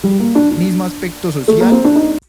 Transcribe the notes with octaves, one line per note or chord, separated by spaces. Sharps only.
G3
A#3
D4
D4
A3
A#3
C4
D4
D#4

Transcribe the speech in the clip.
mismo aspecto social,